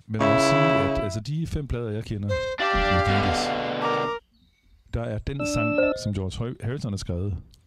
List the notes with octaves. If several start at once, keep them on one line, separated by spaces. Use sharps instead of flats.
C#3 E4
C5
D4 G4 D5 F5
B2 D3
A#4 D6
D4 E6
C5 D#5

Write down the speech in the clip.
Man må også sige, at altså, de fem plader, jeg kender med Beatles, der er den sang, som George Harrison har skrevet,